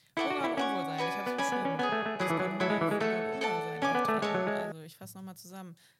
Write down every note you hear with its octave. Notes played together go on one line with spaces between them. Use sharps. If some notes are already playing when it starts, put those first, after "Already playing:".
E4 A4 D5 F#5 C#6
F#4
E4
C#4 D5 F#5 C#6
F#4 B4 D5 G#5
B3
C#4 D5 G#5 B5
B3
C#4
B3 G#4 C#5 G#5
A3
A3
F#3 E4 G#4 D5 A5
E3
F#3
F#3 E4 A4 E5 B5
G#3
E3
G#3
A3 A4 C#5 F#5
A4 D5 F#5 A5
C#4 D5 G#5 D6
B3
A3
G#3 C#5 E5 A5
F#3
G#3